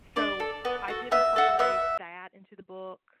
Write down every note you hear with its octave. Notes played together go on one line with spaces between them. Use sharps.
D4 D5
A4
B3
F#4 A4
B3 E5
F#4 A4
B3 E5